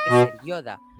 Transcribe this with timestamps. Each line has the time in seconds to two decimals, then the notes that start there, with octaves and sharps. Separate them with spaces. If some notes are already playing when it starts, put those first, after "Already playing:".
Already playing: D#5
0.09 B2